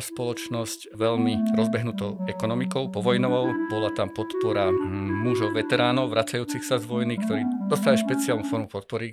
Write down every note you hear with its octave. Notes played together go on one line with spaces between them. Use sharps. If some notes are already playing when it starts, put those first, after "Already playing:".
E4
E4
B3
A3
G3
F#3
F#3
G3
D4
E4
E4
E4
F#4
E4
F#4
D4
D4
E4
F#4
E4
D4
D4
A3
G3
A3
C#4
B3
G3
G3
A3
C#4
D4
C#4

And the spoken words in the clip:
spoločnosť, veľmi rozbehnutou ekonomikou, povojnovou. Bola tam podpora hm, mužov, veteránov, vracajúcich sa z vojny, ktorí dostali špeciálnu formu podpory,